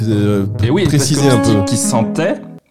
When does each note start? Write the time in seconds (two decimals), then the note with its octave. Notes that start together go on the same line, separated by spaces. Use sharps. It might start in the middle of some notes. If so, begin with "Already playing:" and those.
Already playing: G#3
0.11 B2
0.33 G#2
0.54 B2
0.77 B2
0.98 C#3
1.19 E3 C#4
1.84 G#3
1.93 B3
2.00 G#3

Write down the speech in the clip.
Euh, et oui, préciser un peu. Qu'ils sentaient,